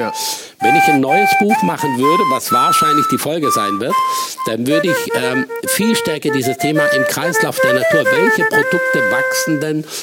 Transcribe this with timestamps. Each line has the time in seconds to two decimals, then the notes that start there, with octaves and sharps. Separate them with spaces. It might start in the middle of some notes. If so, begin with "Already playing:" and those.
Already playing: A5
0.61 G5
1.08 G5
1.50 G5
1.55 A5
1.79 A#5
2.02 C6
2.49 E6
3.43 D6
3.90 C6
4.38 C6
4.70 D5
4.86 C5
4.97 A#4
5.09 A#4
5.21 A#4
5.32 A4
5.48 A#4
5.64 C5
5.80 A#4
6.26 A4
6.43 F5
6.58 F5
6.75 D5
7.22 C5
7.33 A4
7.57 C5
7.68 D5
7.80 E5
7.92 D5
8.04 C5
8.16 A#4
8.27 A4
8.39 A4
8.52 A4
8.63 C5